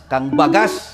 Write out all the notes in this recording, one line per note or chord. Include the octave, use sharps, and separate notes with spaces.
D4
E4
F#4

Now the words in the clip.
Kang Bagas